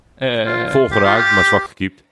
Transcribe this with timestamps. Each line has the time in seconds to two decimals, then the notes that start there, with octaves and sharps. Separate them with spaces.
0.46 F4
0.91 G4
1.04 F4
1.15 G4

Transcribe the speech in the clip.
Eh, Vol geraakt, maar zwak gekiept.